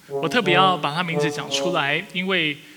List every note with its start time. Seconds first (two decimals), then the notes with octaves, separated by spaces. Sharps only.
0.10 C#3
0.44 D3
1.13 D3
1.47 C#3